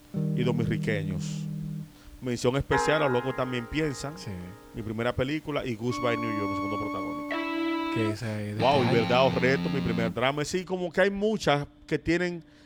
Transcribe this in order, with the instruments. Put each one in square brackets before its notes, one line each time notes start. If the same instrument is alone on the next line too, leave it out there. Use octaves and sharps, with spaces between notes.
[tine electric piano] D#3 G3
[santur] C4 G#4 A#4
[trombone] D4 [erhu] C#6
[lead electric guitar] E4 E5
F2 G5